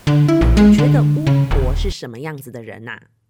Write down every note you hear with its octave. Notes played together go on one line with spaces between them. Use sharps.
D3
E4
A#1
G#3
D3
C#3
D#1